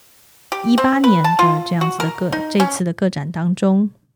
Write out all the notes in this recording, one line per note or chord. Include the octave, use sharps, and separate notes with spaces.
G4
C4
B4
A5
F4
F#4
A#4
D#4
C#4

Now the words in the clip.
一八年的这样子的个这次的个展当中，